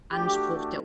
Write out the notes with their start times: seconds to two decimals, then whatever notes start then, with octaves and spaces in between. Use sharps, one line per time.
0.12 A3 D4 F#4 G4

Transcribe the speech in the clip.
Anspruch der